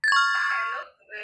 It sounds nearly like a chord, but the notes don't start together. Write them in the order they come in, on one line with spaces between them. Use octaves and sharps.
A6 G#6 C#6 F6